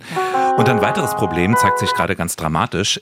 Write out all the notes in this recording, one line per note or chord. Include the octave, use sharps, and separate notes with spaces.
F#4
C4
G#3
G#3
B4
B4